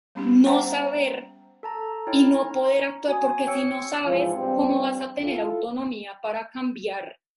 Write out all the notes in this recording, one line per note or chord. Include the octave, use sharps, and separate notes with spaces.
G3 B3 C#4 D#4 G4
C5 E5 F#5 G5 A5 A#5
A4 A5 A#5
D#4 E4 C#5 G5
A#5
F#4 G#5 D#6
C4 C#5 G5 E6 C#7
G#2 B2 E3 F3
G2 G3 C4
E4 F4 A4